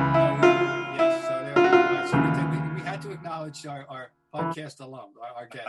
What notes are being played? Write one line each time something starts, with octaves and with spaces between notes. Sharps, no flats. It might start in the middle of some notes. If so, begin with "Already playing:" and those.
Already playing: C#2 C#3 E3
E4
F4
E4
F4
F#4
F4
D#2 C#3 E3
E3